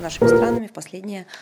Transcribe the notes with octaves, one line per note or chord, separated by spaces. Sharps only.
A#2 A#4